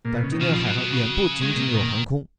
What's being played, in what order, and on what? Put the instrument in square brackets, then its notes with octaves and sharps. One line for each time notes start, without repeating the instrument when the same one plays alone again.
[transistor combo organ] A#2
B2
C#3
D#3
[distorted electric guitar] B2 [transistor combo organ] F3
[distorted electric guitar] B2
[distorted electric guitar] B2 [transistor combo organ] F#3
[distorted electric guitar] B2
C#3
[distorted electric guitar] D#3 [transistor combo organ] G#3
[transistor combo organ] A#2
B2
A#2